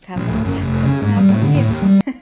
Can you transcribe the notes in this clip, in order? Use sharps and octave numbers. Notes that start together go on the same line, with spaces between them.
A#1
D1
F#1
F1
C#3
G#2
G3
A2
D3
A2
D#2
G3